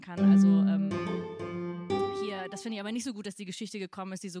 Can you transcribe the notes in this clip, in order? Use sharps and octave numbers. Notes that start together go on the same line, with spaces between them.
G3
F3
A4
F3
G4